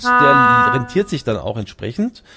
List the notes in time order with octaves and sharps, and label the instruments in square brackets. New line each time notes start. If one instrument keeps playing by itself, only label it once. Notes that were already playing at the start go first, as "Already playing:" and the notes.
[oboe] B3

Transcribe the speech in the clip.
der rentiert sich dann auch entsprechend.